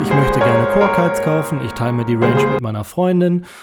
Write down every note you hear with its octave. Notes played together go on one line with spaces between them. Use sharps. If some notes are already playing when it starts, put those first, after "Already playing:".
Already playing: G#1 G#2 G3 A#3
G#4 C5
A#4 C#5
A#4 C#5
C#2 C#3 G3 A#3 G#4 C5
G#4 C5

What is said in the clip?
Ich möchte gerne Core-Kites kaufen, ich teile mir die Range mit meiner Freundin.